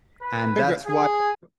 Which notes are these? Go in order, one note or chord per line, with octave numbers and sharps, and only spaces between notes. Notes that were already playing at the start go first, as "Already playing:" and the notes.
B4
G#4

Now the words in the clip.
And that's why